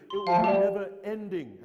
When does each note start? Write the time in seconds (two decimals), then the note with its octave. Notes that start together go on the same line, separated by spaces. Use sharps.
0.10 C6
0.27 F3 F5
0.38 A3
0.44 G3 G4